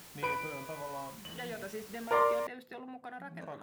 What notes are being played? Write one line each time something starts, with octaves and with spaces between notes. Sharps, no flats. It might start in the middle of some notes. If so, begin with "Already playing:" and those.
B4 B5 D7
F#7
A#4 D5 A#5 C6 D6